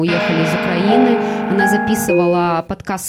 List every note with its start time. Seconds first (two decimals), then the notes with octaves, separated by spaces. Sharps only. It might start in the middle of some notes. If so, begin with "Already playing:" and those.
0.08 G#3 A#3 D#5
0.88 G#4 F5 G5
1.59 G5 G#5 G#6
2.09 F4 C5 D#7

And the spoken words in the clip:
уехали из Украины. Она записывала подкаст